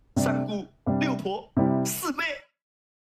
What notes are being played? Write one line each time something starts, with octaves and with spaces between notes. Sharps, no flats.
C3 G3 D4
C3 G3 D4
C3 G3 E4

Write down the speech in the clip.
三姑、六婆、四妹、